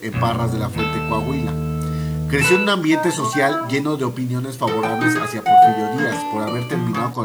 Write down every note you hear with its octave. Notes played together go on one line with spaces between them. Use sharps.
B1 F#2
D#2 A4
A4 B4
D#4
A5
A3
G5
E4
G3
A4
G5
D#4
G#4
F#5
A3
A#3
D4
D5
F3
C#3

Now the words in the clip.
en Parras de la Fuente, Coahuila. Creció en un ambiente social lleno de opiniones favorables hacia Porfirio Díaz por haber terminado con